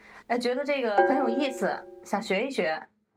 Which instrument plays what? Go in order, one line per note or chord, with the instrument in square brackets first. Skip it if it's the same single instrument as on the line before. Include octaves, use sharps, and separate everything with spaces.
[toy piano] F4 F#4 C#5 G5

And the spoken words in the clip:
哎，觉得这个很有意思，想学一学。